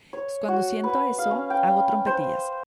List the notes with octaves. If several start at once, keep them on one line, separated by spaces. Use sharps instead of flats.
C#5
F#4
B4
F5
C#4
G5
C5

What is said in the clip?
Entonces, cuando siento eso, hago trompetillas.